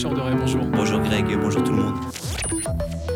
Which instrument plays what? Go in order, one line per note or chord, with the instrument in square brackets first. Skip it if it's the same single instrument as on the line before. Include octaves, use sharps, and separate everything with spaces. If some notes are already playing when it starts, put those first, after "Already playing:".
Already playing: [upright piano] B2
[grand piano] C4
[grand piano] D2 [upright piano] C3
[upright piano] B2 [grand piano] D3
[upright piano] A2 [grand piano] G3
[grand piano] D2
F#3
D3
[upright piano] B2 [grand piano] C4
[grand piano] C4